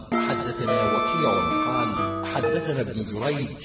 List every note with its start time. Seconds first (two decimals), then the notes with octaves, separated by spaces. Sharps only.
0.12 D2 A#3 F4 F5 E6
0.67 A3 A4 B4 D#5 E5 D6
1.51 D#4
1.97 G2 E4 D#6
2.43 A#4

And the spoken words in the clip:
حدثنا وكيع قال حدثنا ابن جريج